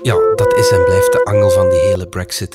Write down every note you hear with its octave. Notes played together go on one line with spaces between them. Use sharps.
A4
B4
C5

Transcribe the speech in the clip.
Ja, dat is en blijft de angel van die hele Brexit.